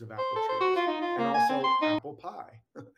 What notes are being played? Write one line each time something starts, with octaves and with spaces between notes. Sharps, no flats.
C5
A4
C5
F#4
F4
D#4
F4
A#3
G#5
C4
C6
D#4